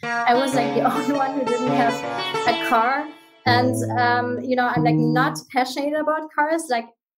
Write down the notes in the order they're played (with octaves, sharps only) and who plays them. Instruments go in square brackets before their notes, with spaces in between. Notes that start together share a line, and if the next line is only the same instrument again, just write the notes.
[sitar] A#3
D#4
C#3
A4
D#5
A4
C#3
B4
A#2
F#4
A4
E4
[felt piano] A2
D#3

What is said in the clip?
i was like the only one who didn't have a car and um, you know i'm like not passionate about cars like